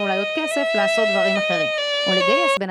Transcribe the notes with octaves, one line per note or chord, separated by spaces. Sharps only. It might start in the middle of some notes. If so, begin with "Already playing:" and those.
Already playing: D#5
E5
D#5
D5
C#5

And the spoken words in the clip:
אולי עוד כסף לעשות דברים אחרים. או לגייס בן